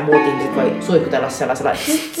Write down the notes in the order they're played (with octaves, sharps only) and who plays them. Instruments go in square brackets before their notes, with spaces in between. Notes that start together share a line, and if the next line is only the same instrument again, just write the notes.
[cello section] C#4 F#4 C#5 [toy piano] D#4 A5
[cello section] F3 A3 D4
F#2 B3 C4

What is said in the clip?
muut ihmiset voi suikutella sellaisella,